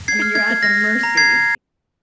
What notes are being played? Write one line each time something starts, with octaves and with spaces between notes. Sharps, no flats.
G#6 C7
F6
G#6
F6 A#6
A#5
G#6 C7